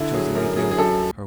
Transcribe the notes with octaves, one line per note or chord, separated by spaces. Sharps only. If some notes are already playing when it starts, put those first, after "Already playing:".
Already playing: D3 E4
F#3 G#4
F#2 A#4
F#3 G#4
G#4
F#2 A4